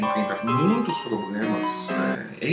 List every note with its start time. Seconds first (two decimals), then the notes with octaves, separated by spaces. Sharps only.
0.02 C5 D5 G5 B5 C#6
0.47 G4 G#4 G#5 C6 E6
0.89 A#5
1.42 F#3 D#4
1.63 B5
1.88 F#3 G3 C4 G#4 C5 E5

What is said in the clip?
enfrentar muitos problemas é,